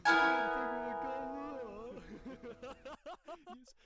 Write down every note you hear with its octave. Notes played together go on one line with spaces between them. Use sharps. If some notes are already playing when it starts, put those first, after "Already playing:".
B3 E4 A#4 G#5